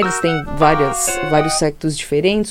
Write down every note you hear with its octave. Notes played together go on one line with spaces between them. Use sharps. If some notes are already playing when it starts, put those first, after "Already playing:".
F#4 A#4 E6 G6
F#5
D4
F#4 A#4 F5 G5 D6
F4 C5 C#5 F#5
D#5 G5 D#6